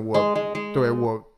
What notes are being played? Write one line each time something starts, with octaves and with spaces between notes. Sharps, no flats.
G#3
G#3
G#3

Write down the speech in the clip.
我对我